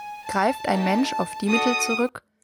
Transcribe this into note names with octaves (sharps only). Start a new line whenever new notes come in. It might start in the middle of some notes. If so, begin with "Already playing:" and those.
Already playing: G#5
A5
A#3 D#4 G4
D4 F#4 A4 D#6